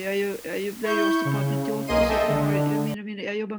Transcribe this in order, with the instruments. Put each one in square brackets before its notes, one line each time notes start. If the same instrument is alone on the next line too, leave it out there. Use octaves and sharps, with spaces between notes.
[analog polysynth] E4 C#6 G6
C#3
B1 A#3 G#4 D#5 C6 D#7
A4 D#5 E5 G5
D3